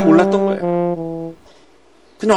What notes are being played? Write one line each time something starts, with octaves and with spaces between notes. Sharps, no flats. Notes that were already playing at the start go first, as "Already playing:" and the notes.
Already playing: G3
F3
E3